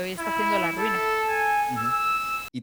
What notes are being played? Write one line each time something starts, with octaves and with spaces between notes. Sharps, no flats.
E4
A4
G#5
E6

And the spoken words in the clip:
hoy está haciendo La Ruina. Y